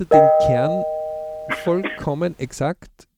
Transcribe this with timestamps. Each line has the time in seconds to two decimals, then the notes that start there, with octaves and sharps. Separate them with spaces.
0.11 A#4 D#5 G5